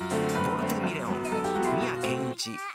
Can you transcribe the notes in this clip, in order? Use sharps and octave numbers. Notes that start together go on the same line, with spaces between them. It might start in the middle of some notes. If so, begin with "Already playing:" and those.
Already playing: F#2
D3 A3 C4
F#2 B4
D3 A3 C4
F#2
F#3 B3
F#2 A4
G4
F#3 B3 F#4
E4
B2 F#4
A3 C4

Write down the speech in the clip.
ボルテ・ミレオン宮健一